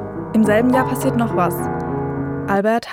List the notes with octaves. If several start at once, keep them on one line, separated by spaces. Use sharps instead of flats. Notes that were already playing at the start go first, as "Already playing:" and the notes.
Already playing: G#1 G#2 G3
E3
G#1
C#3 A5 B5
F#1
F3
E2
C#3
F#1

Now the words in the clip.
Im selben Jahr passiert noch was. Albert